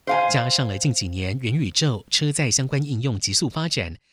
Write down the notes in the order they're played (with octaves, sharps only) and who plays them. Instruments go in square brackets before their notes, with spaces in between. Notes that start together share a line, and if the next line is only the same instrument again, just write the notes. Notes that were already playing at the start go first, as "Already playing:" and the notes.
[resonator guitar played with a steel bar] C5 F5 G#5